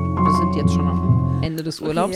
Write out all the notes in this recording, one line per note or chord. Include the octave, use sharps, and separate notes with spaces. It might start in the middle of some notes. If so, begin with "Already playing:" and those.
Already playing: F2 C3 C#6
F#3 C6
C#6
C6
F2
C3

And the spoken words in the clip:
Wir sind jetzt schon am Ende des Urlaubs.